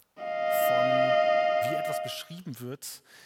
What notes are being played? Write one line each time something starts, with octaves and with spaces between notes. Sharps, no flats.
D#5 F5